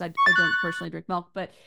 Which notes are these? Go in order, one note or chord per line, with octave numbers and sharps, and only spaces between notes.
C#6
A6
F#6